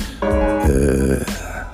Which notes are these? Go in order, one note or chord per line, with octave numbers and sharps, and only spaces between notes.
G#2 C#5
G#5